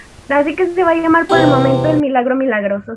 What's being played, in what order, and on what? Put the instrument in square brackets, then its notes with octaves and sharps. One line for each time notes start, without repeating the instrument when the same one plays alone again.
[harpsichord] E2 C3 E4 G4